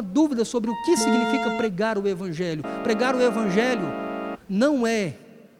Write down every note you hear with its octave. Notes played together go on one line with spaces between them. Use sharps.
A#5
A3 A4 F5
G3 A3 C#4 E4 D#5 F5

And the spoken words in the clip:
dúvida sobre o que significa pregar o Evangelho. Pregar o Evangelho não é